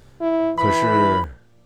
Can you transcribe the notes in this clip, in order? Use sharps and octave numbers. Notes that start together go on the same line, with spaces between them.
E4
E3 B5